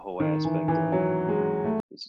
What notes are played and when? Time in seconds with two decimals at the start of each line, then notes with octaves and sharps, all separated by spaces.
0.20 D#3
0.45 E3
0.68 E3
0.92 F#3
1.28 G#3
1.64 A3